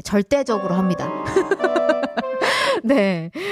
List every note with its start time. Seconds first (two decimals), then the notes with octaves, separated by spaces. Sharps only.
0.48 B3 C4 C#5 D5
1.01 D3 F#3 G3 C#4 D#4 C6
1.59 B3 D5 E5
2.22 C5